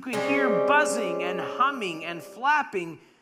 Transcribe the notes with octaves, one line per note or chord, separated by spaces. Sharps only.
G3 G#3 C4 C#4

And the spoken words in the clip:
could hear buzzing and humming and flapping.